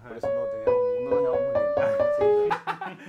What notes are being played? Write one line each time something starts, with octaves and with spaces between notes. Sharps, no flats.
C#5
B4
B4
C#5
D5
C#5
D5
G#4